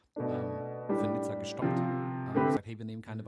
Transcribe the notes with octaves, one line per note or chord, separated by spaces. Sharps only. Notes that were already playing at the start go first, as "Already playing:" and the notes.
B2 A3 D4
A2 G3 D4 G4
C3 F3 C4 F4
D3 A3 C4 G4 B4